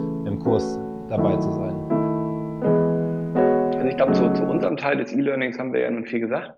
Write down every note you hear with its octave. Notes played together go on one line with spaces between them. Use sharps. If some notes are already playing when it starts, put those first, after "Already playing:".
Already playing: C#3 E3 A3
A3 C#4 F#4 B4
D#3 F#3 A3 E4
D#3 A3 E4
E3 G#3 B3
G#3 B3 F#4 C#5
C#3 F#3 A3 D#4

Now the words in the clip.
im Kurs dabei zu sein? Also ich glaube, zu, zu unserem Teil des E-Learnings haben wir ja nun viel gesagt.